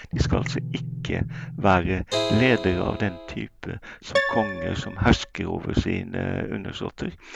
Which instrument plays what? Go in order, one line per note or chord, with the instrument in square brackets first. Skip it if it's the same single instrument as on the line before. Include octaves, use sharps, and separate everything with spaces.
[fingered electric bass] B2 D3 E3
[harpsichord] E4 G#4 C5
[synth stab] C#5 A6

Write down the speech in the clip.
De skal altså ikke være ledere av den type som konger som hersker over sine undersåtter,